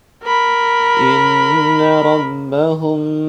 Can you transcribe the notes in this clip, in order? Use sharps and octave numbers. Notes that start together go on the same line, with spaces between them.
A#4 B5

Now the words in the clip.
إن ربهم